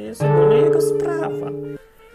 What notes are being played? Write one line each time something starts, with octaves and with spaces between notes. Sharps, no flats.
D3 G#4 A4